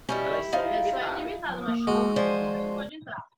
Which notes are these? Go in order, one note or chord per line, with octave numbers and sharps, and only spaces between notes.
B2 G3 C#4 E4 G4
D#4 F4 F5
A#3
G#3 F#4
F3 C5 D5 G#5